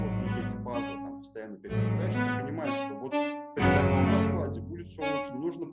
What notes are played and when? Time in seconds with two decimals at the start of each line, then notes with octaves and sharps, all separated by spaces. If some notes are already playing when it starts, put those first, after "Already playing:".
Already playing: A1 G#2 F#3
0.26 B3
0.74 C#4
1.69 A1 G#2 F#3 A3
2.16 B3
2.65 C#4
3.12 D4
3.59 G#1 F#2 C#3 F#3 B3
4.06 A3
5.01 C#4